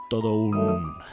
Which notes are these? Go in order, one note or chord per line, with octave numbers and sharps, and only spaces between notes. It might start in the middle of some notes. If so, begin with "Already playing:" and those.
Already playing: B5
A#5
D#3 F#3 A3 D#6
D#6
D6